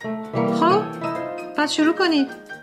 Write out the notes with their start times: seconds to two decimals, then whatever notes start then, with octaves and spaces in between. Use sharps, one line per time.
0.04 A3
0.33 E3 G3 A#3
0.70 A4 C#5 G5
1.01 D#4 E4
1.15 F4 C5
1.78 G#3